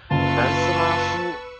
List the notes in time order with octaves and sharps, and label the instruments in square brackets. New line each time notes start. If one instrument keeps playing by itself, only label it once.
[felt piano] F#1 [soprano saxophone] F4 [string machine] B4 C#6 E6 [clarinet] A5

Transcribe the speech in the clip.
南斯拉夫